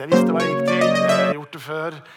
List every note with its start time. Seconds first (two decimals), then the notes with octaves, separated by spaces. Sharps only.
0.12 C#3 F#3 A#3 C5
0.40 C#5
0.68 D5
0.81 D#5
0.95 D#5
1.09 E5